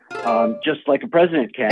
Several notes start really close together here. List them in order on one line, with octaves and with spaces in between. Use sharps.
F4 A4 C5 G#4 D5